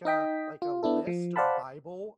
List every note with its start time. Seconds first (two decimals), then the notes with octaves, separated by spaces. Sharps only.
0.05 D#4 D#5 G5 B6
0.62 F4
0.83 B3 D4 E4 A4
1.07 F3
1.36 C5 D5 F5 F#5 A5 B5